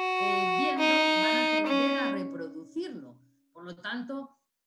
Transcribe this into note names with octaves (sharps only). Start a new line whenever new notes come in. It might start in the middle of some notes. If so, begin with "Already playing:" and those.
Already playing: F#4
D#4
C#4